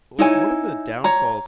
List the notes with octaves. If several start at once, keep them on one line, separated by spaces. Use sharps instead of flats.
D#4 E4 C#5 G#5
C#5 A#5